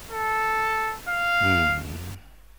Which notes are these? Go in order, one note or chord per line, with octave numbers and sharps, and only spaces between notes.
A4
F5